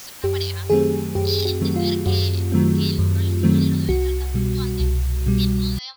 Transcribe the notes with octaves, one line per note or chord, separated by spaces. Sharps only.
F#2 G4
D#3 F#3 A3 C4 G#4
F#2 G4
F#4
D#3 F#3 A3 C4
F4
F#2 F#4
D#3 F#3 A3 C4
F#2
D#3 F#3 A3 C4
C2 F#4
B2 G3
C2
B2 G3